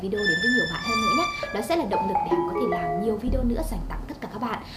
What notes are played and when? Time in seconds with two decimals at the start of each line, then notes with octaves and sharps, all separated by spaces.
0.18 A6
0.84 D6
1.43 D5
1.93 A5
2.15 G#5
2.31 F4
2.55 G#4
2.72 F5
3.27 D#1